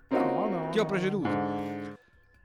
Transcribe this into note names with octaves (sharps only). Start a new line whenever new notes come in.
A#3 C4 C#4 D#4 F4 F#4
G#2 D3